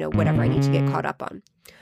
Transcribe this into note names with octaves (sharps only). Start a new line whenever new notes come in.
G#2
D#3
A#2
C3
C#3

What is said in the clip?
know, whatever I need to get caught up on